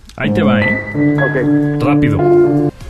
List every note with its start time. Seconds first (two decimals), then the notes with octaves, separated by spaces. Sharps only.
0.24 G#2
0.62 B6
0.94 D3
1.18 G#6
1.41 D3
1.84 D3
2.19 F4
2.44 D3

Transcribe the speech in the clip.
Ahí te va, ¿eh? ok. Rápido.